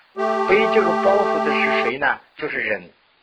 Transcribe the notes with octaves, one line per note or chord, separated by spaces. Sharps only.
A3 G4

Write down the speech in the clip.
背这个包袱的是谁呢？就是人，